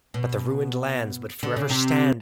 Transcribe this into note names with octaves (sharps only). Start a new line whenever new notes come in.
B2
D3
C#3
C3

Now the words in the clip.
but the ruined lands would forever stand